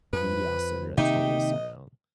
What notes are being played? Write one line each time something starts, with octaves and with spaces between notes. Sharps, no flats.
F2 B4
C3 D#3 A#3 D#4 G4 D#5 E5